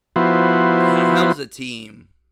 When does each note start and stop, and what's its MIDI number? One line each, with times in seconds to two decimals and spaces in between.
0.16 1.32 53
0.16 1.32 59
0.16 1.32 64
0.16 1.32 66
0.16 1.32 72